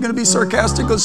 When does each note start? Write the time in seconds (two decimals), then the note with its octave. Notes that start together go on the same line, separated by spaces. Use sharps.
0.24 F#3
0.56 C#2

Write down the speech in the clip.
going to be sarcastic, let's